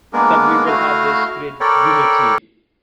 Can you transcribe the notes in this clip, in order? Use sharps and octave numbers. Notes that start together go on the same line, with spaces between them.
G#3 A#3 B3 D4 G#4 A#4
A3 E4 F#4 D#5 F5 F6
A4 A#4 C#5 D5 G5 B5